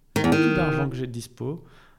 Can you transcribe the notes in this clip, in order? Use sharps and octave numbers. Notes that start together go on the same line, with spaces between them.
D#3
E2
D#3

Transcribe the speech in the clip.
tout l'argent que j'ai de dispo,